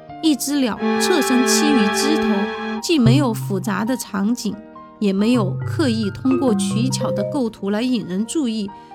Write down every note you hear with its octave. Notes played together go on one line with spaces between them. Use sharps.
A3 G4 G#5
C3
C3
G#2
F4
G3
C3
C5
D#5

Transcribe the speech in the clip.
一只鸟侧身栖于枝头，既没有复杂的场景，也没有刻意通过取巧的构图来引人注意，